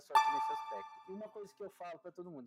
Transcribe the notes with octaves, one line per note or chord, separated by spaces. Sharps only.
A5 D6